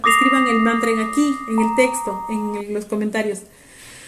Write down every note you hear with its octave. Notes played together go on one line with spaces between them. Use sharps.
D6 D#6 A#6 C7 F7
A#5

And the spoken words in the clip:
Escriban el mantra en aquí, en el texto, en los comentarios.